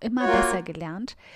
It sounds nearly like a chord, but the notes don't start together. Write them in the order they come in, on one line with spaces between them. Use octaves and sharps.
C#5 F#4 F4 A#4 A#3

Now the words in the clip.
immer besser gelernt,